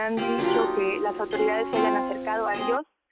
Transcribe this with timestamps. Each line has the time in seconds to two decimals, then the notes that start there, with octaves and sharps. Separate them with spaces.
0.17 A#3 F4 G4
0.38 F#3 D4 F4 G4
0.54 D#4
1.31 C#4 F#4 C6
1.73 C4 F4
2.54 C4 G#4 D#5